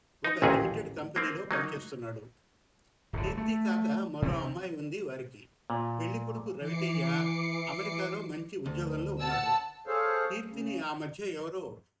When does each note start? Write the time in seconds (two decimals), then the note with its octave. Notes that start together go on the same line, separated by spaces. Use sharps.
0.24 D#4
0.42 A1 D#2 A#2 C4 C#4 G#4
1.16 A#3 C4
1.51 F#3 A#3 D#4
3.13 D1 G1 D3
3.37 A3
4.22 C3 E3 A3 C4
5.70 A#2
6.58 E3 D6 C7 C#7
8.66 D2
9.21 F#5 A5 E6
9.87 G#4 A4 C5 C#5 F5
10.48 C#3